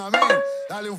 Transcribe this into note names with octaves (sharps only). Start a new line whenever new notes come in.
F5
C#6
C#5